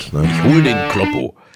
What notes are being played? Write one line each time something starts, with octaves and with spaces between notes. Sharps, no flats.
E2
D#3
A4 D5
A5 A#5
D4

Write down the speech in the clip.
Ich, ne? ich hol den Kloppo.